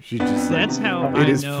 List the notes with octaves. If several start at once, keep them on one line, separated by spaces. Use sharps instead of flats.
F2 B3 D4
F2
D#3
C3
C3
F2
D#3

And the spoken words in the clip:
She's just like, That's how it I is know.